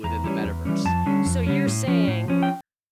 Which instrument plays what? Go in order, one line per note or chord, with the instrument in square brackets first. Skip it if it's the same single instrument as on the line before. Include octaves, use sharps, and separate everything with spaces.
[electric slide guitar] E2 A#5
E3 G3 C#4
E2
E3 G3 C#4
F2 A5
D3 G3 C#4
F2
D3 G3 C#4
A2
F3 C#4
A2
F3 C#4
G5